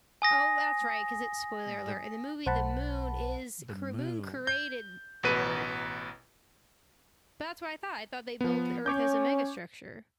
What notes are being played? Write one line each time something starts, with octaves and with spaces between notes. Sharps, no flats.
G#5 D#6 A#6
B1 C5 F#5 A5 B5
G6
A1 B2 B4 D#7
F3 B3
C#4 C#5 D6 G6